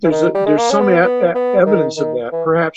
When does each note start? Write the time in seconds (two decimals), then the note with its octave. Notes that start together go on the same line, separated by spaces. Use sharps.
0.04 E3
0.12 D#3
0.35 G3
0.46 G#3
0.58 A#3
0.70 C#4
0.80 B3
1.04 B3
1.35 B3
1.66 D#3
1.97 D#3
2.32 E3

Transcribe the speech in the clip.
there's a, there's some a, evidence of that. Perhaps